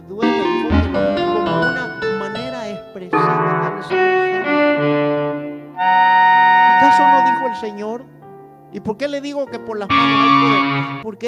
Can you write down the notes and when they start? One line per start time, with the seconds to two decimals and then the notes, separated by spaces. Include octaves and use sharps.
0.22 A#3 D#4 G4
0.43 D#4 F4
0.70 E2 G#3 C#4
0.94 G2
1.17 F4
1.46 E3
1.62 F#5
2.02 A4
2.35 E5
3.13 D3 E3 D#4 F#4 G#4 A4
3.89 F#4
4.44 D4
4.79 D3
5.77 F#5 A#5
9.90 C#3 C#6 D6